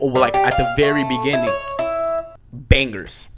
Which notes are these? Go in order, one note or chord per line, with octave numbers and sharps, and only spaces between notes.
G3
G4
F5
A3
E4
C#5
E4